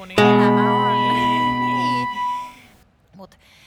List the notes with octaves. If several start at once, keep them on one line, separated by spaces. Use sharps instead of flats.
B2 G#3 B5